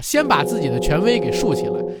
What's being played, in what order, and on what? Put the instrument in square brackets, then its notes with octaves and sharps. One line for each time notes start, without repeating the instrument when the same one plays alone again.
[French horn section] F3 F#3 B3 G#4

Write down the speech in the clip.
先把自己的权威给竖起来，